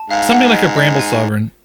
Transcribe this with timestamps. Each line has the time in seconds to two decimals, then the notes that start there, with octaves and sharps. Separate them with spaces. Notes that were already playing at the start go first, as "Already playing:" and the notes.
Already playing: A5
0.10 G#2 F5
0.32 F#5
0.55 D#5
0.77 D#5
0.99 G#5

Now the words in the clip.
something like a Bramble Sovereign.